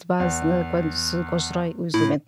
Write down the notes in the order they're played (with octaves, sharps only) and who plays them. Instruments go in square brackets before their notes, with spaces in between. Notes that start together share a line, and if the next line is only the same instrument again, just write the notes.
[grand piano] E2
[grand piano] A2 [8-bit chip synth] E4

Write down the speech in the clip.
de base na, quando se constrói o isolamento.